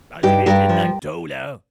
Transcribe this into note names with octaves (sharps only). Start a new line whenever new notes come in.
G2 D#4 G4
G2 G4 A#4
F3